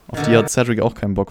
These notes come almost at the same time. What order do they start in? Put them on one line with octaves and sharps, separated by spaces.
D#3 D3 B2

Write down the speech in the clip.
Auf die hat Cedric auch keinen Bock.